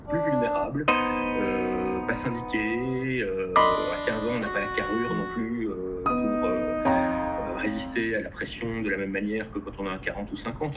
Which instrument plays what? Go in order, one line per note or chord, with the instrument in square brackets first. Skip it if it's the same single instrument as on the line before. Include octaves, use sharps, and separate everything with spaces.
[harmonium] D4
[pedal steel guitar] B3 D#4 C5 D#5
[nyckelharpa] D4 [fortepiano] D#5 B5 C6 [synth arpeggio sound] D6
[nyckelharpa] F#4
[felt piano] B3 D#6 [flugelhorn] D#4
[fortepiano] F2 [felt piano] C#5 G5 A#5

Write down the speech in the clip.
plus vulnérables euh, pas syndiqué. Euh, à 15 ans, on n'a pas la carrure non plus euh, pour résister à la pression de la même manière que quand on a 40 ou 50.